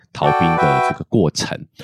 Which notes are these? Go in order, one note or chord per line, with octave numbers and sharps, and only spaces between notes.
F#4 A4 D5 G5
F#4 B4 E5 G5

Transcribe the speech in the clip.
逃兵的这个过程